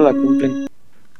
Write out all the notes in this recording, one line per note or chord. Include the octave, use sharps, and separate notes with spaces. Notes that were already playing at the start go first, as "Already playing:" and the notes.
Already playing: C#4
C#4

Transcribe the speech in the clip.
la cumplen.